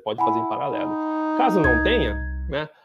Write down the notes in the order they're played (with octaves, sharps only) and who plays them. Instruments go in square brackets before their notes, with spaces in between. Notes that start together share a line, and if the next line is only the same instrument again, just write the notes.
[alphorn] E4 [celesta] F#5 G#5 B5
[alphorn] D#4
[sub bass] C2 [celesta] G#6